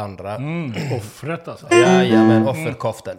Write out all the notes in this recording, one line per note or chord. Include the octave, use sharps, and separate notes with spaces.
F4
F#3
A2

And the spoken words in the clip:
andra. Mm. Offret alltså. Jajamän, offerkoftan